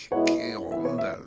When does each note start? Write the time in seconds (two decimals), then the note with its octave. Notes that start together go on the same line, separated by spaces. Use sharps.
0.12 B2 G#3 E4 C#5 F#5
0.72 E3 B3 E4 E5
0.85 C#5
0.98 E5